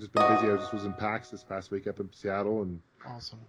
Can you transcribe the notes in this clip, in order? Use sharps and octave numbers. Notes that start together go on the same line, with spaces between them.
F#4 D#5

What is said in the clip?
Just been busy. I just was in PAX this past week up in Seattle and Awesome.